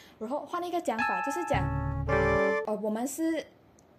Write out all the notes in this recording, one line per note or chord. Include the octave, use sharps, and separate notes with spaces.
G#5 A5 E6
D1 C#3 C#4
G3 C#4 A4 D5 C6 D6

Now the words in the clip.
然后换一个讲法，就是讲，呃，我们是。